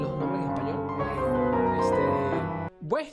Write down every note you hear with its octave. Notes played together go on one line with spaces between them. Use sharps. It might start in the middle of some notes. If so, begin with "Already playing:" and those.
Already playing: D#2 A#2 F#3 C5 C6
C#3
G2
D3
C6
C#2 C#5 C#6
C5 C6
B2
B4 B5
F#2 A#4 A#5
A#4 A#5
D#3 C5 C6
B4 B5
G2
E3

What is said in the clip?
los nombres en español. Eh, este. Pues